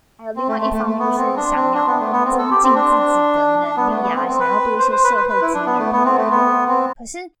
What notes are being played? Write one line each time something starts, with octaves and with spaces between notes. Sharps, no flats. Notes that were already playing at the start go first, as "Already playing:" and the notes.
C4
A3
A3
A3
A3
B3
C4
D4
C4
D4
B3
A3
B3
C4
A4
G4
C4
D4
D4
B3
A3
B3
C4
C4
B4
C5
C5
B4
B4
B4
E4
D4
B3
A3
B3
C4
A3
B3
C4